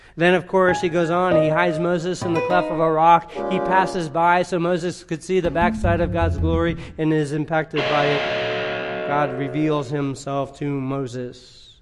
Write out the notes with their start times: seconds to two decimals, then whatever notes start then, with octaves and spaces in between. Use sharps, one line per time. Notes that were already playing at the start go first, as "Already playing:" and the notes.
0.68 G#5
1.31 D#5
2.22 A2
2.35 B4
2.50 D#4
3.35 A#2 C#3 G#3 G4
5.44 C#4
5.61 A3
5.83 G2
6.02 F3
6.21 F2
6.38 E2
6.53 E3
6.69 D3
7.78 F#4 A4 C#5 D#5 F5 G#5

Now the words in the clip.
Then, of course, he goes on. He hides Moses in the cleft of a rock. He passes by so Moses could see the backside of God's glory and is impacted by it. God reveals himself to Moses.